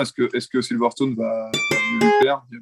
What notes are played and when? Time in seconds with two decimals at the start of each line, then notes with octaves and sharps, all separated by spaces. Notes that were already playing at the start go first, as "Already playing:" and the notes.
1.54 D6
1.71 C5
2.01 G#4